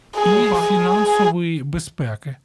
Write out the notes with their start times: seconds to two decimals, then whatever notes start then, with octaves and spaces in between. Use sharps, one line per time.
0.16 G#4
0.61 G#4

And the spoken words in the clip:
і Опа. фінансової безпеки.